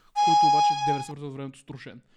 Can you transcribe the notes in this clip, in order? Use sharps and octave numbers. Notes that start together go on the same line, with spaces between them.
G#5